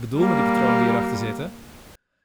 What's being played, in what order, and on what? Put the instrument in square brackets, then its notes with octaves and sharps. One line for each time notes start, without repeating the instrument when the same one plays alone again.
[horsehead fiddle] G3 A#3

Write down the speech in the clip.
bedoel met die patronen die erachter zitten.